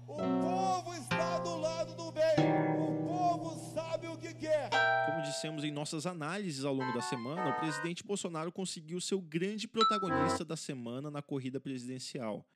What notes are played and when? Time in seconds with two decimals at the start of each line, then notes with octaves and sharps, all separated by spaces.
0.18 F#3 C4 E5
1.11 F3 A#3 C4 G4
2.37 D#3 E3 F#3 G3
4.72 A#4 E5 G5
6.80 A4 C5 B5 C6
6.99 F#4 A5
7.16 C6
7.36 B3 D#4 A4 D#5
7.67 B4 C5 D#5 A#5
9.81 E6
10.08 F#2 C4 E4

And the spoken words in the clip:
O povo está do lado do bem. O povo sabe o que quer. Como dissemos em nossas análises ao longo da semana, o presidente Bolsonaro conseguiu ser o grande protagonista da semana na corrida presidencial.